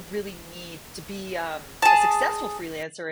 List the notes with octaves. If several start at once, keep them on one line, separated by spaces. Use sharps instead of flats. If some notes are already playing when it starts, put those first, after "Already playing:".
G#4 A5